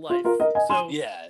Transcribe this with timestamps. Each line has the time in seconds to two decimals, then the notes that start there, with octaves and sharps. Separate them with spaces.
0.10 F4
0.25 F4 A#4
0.40 A#4 D#5
0.55 D#5 G#5
0.70 G#5 C6